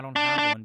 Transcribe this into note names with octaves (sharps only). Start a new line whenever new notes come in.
D4
D4